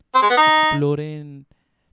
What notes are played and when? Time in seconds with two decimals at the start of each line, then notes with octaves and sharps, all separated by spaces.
0.15 C4
0.22 G#3
0.30 B3
0.37 D#4